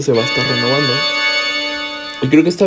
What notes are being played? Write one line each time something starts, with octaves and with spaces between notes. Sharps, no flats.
D4 C#5 D#6 F#6 A6 C#7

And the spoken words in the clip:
se va a estar renovando y creo que está